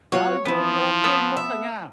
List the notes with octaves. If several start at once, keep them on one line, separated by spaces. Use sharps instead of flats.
F#3 F4 C#5 F#5
E3 F3 B3 E4
B3 A5 E6
E5